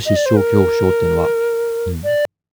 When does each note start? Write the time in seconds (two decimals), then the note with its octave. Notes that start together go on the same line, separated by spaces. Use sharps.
0.06 D#5
0.16 D5
0.26 C5
0.37 A#4
2.05 D5